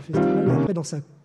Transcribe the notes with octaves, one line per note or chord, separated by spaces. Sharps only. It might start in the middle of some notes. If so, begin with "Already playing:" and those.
D#3 G3 C4 F4
C3 D#3 A#3 C#4